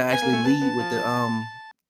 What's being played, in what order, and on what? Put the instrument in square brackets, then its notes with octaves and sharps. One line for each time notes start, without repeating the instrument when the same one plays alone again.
[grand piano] B3 [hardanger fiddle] G#5
[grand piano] A#3
A3
[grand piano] B3 [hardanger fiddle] A5
[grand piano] B3
F3